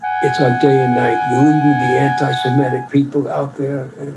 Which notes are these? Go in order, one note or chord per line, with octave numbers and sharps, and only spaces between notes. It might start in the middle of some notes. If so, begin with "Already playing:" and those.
F#5 G#5